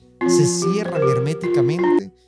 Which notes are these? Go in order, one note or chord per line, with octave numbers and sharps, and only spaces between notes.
F3 C4 F4
G4
C5
A#4
G4
F4
F4
D4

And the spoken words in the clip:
se cierran herméticamente